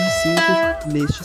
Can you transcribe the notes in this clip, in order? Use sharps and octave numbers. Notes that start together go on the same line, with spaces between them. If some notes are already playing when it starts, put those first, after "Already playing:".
Already playing: E5
E4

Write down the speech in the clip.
de 5 neste